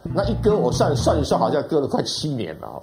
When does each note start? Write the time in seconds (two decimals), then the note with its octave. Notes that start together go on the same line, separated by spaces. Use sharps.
0.05 B2 E3
0.24 A#1 D3
0.49 E3 F3 G3 C4
0.73 F#1 B2 D#3 F3
0.97 D#2 A#2 E3 A3
1.31 F3 C4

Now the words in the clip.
那一搁，我算算一算，好像搁了快七年了。